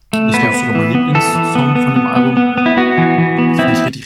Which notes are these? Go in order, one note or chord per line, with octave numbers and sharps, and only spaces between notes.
A3
B3 B4
B3
E3
B3
E3 A4
E3
B3
B3
B3
B3
B3
B3
E4
B3 F#4
E3
E3
B3
C4 E4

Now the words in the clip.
das ist, glaube ich, sogar mein Lieblingssong von dem Album. Das fand ich richtig,